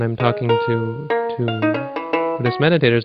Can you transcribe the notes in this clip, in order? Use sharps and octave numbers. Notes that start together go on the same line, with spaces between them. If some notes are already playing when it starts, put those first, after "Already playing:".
G#3
A#4
A#3
F5
D#4
C#4
E3
E3
F#4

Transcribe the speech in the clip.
I'm talking to to Buddhist meditators,